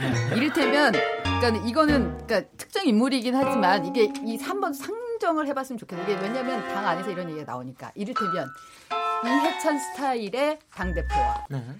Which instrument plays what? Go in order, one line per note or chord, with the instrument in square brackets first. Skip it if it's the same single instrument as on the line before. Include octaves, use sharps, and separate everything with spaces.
[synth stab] A#2 B4 A#6 B6 C#7
F4 A4 C#5 F#5
A4 A#4 D5 D#5 F5
F#2 G#5 A#5 D6 G#6
D2 D#3 B3
[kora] C4 C#4
[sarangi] E3 [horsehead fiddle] F4 G4
[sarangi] C4
[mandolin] E6 F#6
F4 A4
F4 E5 A#5
F#4 A5
[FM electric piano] B1 A6
[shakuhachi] G#5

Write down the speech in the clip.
네. 이를테면 그러니까 이거는 그러니까 특정 인물이긴 하지만 이게 이 3번 상 상정을 해봤으면 좋겠어요. 이게 왜냐하면 당 안에서 이런 얘기가 나오니까 이를테면 이해찬 스타일의 당 대표와 네.